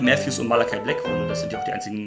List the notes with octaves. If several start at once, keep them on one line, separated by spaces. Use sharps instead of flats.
G2 D3 D5
B4
A4
B4
E2 B2 C5
D5
F#5